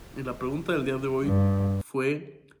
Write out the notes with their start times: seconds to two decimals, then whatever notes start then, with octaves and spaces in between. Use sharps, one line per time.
1.24 G2